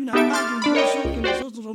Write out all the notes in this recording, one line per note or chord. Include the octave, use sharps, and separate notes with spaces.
B3 D#4 G4 A4 E5 D7
C6 D6 F6 A6
D4 D5 B5
A#4 C#5 D#5 G5
C#2
F#4 C5 D5 G5